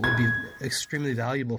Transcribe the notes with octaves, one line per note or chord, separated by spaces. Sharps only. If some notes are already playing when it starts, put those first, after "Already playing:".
G#6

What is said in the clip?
would be extremely valuable